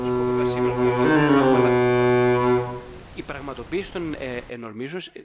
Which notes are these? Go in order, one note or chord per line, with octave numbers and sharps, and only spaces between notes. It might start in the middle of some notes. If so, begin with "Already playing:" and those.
Already playing: B2
D#3
D3
C#3
C3
B2